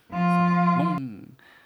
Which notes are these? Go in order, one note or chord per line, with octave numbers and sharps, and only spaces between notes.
F3 F4